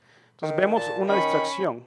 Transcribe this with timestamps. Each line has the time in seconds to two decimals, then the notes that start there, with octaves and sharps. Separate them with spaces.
0.43 D#3
0.76 A#2 A5
1.08 D#3 C#4 B5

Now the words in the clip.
Entonces vemos una distracción.